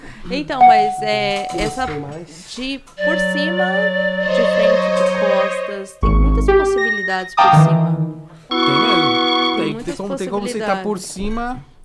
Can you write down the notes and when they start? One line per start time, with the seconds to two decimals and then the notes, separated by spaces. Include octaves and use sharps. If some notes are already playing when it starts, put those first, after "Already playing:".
0.61 F#5
2.98 F#3 D5
4.17 C5 C#5 D#5
6.02 G#1 C#6
6.48 G4
6.78 A#6
7.37 F5 G5 A5 A#5 D6 D#6
7.53 D#3 E3
8.51 B3 E4 F#4 C#6